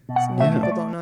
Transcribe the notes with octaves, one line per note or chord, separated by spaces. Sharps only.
B2
F#5
A3 E5
D5
A3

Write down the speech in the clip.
sometimes Yeah. people don't know